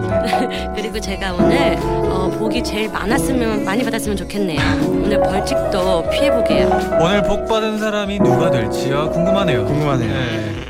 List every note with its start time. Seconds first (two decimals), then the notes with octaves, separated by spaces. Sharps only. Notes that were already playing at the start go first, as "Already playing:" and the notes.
Already playing: F#2 F#3 F#5
0.11 E5
0.33 F#5
1.39 C#2 C#3 E3 E5
1.60 E5
1.82 A4
2.03 G#4
2.24 E4
2.45 D#4
3.09 D#2 C#3 E3 E4
3.30 D#4
3.52 C#4
3.73 C#4
4.37 D#4
4.51 C#4
4.65 C#4
4.79 D#2 C#3 F#3 C#4
4.90 C#4
5.01 E4
5.12 C#5
5.22 F#5
5.36 F#5
5.51 E5
5.64 D#5
5.86 E5
6.07 D#5
6.18 C#5
6.28 E5
6.39 E5
6.50 G#2 F#3 D#5
6.71 F#5
6.92 E5
7.13 D#5
8.20 C#2 B2 F#3 D#5
8.31 F#5
8.41 C#5
9.05 D#5
9.16 E5
9.26 E5
9.37 D#5
9.47 F#4
9.69 D#4
9.90 E2 C#3 E3
10.33 E4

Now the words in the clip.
네. 그리고 제가 오늘 어, 복이 제일 많았으면 많이 받았으면 좋겠네요. 오늘 벌칙도 피해 보게요. 오늘 복 받은 사람이 누가 될지요 궁금하네요. 궁금하네요. 네.